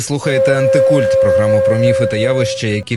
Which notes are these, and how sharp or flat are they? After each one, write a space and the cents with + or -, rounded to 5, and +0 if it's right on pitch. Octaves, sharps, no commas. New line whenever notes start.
C5 +35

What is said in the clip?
слухаєте Антикульт, програму про міфи та явища, які